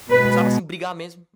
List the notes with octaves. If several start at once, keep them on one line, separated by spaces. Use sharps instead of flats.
B2 G#3 B3 B4